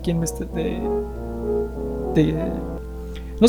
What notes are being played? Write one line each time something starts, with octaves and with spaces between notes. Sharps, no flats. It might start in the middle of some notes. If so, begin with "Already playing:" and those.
Already playing: B2 F#3 B3
A#4
G#2 F#3 A#3
G#4
A#2 A#3
G#4
E2 C#3 G#3 B3
F#4
F#2 E3 B3 E4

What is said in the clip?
quién me esté, de, no